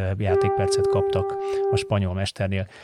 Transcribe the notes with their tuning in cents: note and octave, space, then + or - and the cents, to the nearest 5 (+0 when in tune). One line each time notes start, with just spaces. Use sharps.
G4 +5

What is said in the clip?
játékpercet kaptak a spanyol mesternél.